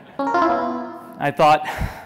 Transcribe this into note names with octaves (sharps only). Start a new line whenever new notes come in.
C#4
A#4
F4
E4
B3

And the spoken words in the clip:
I thought,